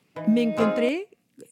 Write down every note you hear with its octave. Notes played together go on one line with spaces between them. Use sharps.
E3 D#4
G#3 C4 F4 G#4